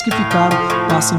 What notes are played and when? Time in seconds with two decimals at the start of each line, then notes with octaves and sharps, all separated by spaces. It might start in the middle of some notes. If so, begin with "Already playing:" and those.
Already playing: F5
0.11 A2
0.31 F3
0.51 F3
0.70 A2
0.90 A2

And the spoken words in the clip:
que ficaram passem